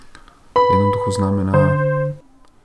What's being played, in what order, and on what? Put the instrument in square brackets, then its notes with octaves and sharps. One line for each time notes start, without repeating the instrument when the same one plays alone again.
[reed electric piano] B4 [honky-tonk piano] B5
[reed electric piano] D3 [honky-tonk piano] C5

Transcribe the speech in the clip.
jednoducho znamená